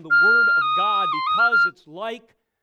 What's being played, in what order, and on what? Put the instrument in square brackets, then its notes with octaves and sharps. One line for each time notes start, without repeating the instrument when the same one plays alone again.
[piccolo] F6
D#6
C6
D#6
F6
F6